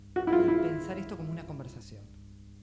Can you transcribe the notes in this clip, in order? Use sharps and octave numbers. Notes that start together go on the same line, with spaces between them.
F#4
E4
F4
E4